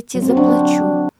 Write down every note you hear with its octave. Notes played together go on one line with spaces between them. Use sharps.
F#3
C4
F#4
D4